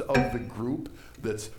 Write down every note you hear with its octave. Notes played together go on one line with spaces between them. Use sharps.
C3 B3 G5 D#6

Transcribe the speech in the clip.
of the group that's